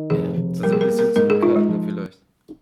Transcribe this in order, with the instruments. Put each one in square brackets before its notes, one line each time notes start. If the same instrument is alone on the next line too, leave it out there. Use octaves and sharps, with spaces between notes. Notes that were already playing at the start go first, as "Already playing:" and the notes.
Already playing: [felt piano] D#3
[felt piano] F1 [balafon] G#4
[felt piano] F1
[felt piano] G3 [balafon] A#4
[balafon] G#4
A#4
[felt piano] A#3
[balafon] A#4
[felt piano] G#2 [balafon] A#4
[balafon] G#4
[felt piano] D#4 [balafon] F4
[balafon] G#3
[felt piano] F3